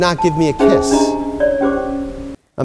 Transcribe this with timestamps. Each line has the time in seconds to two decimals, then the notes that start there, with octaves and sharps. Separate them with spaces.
0.18 A5
0.60 C#4 D#4 G#4 C5 E5
0.91 D4 D#4 G4 D#5 A#5
1.40 C#5 D5
1.61 C#4 G4 C5 D6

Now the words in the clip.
not give me a kiss, a